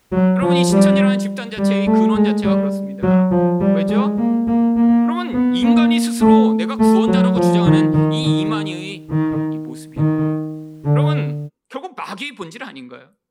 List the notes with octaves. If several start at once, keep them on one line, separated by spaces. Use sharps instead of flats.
F#3
F3
G3
G3
A3
G#3
G3
F#3
F3
G3
G#3
A#3
A#3
A#3
B3
A#3
A3
A3
F#3
F3
D#3
D#3
D#3
D#3
D#3
D3